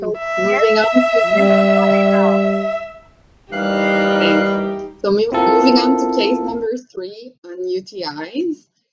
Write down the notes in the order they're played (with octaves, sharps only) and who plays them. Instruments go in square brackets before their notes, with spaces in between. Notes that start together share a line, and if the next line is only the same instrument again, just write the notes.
[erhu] E5
[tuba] G3
[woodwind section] D#2 E3 G3 [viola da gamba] D#4 G4 [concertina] F5 F#6
[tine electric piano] C4 E4 F4 A4 A#4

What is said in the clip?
So, Moving yes, on to right now. Thanks. So moving on to case number three on UTIs.